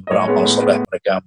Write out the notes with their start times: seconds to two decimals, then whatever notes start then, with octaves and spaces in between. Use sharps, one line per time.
0.07 D#5
0.11 A2 C#5
0.27 G#3 B3
0.44 A2
0.60 G#3 B3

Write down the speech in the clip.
beramal saleh mereka